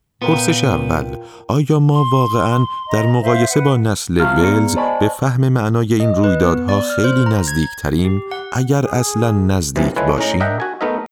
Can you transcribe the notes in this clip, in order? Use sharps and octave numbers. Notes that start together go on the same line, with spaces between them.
A#2 B3 F4 A#4 G5
C6
D#5 A#5
C5 E5 F5
B4 F#5
C3 F3 F5 C#6 F6
B3 G#4 D5 A#5 C#7
C5 D5 D#5 G#5 A5 B5 C#6
D#5
B4
B3
D5
F6
C5
A#5
G#6
G4
F#5
G#4
B1 F#2 C3 E3
F3 G#3 E4 A4 B4 C#5
A2 C#4 D#4 A#5
D4 A#4 D#5 E5 F#5 G5
F#4 G#5
A3 B3 D#4 A#4 E5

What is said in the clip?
پرسش اول آیا ما واقعا در مقایسه با نسل ولز به فهم معنای این رویدادها خیلی نزدیک تریم اگر اصلا نزدیک باشیم؟